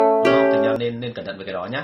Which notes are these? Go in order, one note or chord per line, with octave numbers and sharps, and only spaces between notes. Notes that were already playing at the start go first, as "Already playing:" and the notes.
Already playing: A3 C#4
C#4 G4